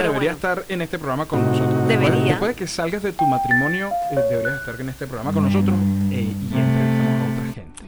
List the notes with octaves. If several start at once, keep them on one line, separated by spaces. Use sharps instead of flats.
A2 C3 D#4 F#4
G5
A6
F5
C#5
F#6
G2
C3 A3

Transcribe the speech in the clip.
Pero debería bueno. estar en este programa con nosotros. Después, Debería. después de que salgas de tu matrimonio, eh, deberías estar en este programa con Bueno. nosotros eh, y entrevistamos a otra gente.